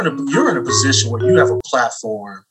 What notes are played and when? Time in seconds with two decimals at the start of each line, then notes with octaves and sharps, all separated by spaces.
0.10 C#4
0.32 F4 A#5 D#6 F6
0.68 G#2 G4 G#4 C6 C#6 A#6
1.20 F#4 D#5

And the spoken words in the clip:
in a you're in a position where you have a platform